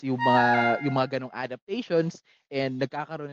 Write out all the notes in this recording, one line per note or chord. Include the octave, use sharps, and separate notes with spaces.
A#5
G#5
F5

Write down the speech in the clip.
yung mga yung mga ganong adaptations and nagkakaroon